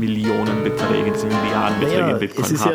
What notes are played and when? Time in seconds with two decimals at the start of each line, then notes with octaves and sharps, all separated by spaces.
0.24 A#4 D5 F5
0.46 B2 D3
0.79 G#3 A3 C#4 E4 F4
1.30 G#3 C4 F4 F#4 D5 G5
1.48 E4 G#4
1.67 F#3 A3 C#5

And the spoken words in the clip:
Millionenbeträge, diese Milliardenbeträge naja, in Bitcoin es ist hat.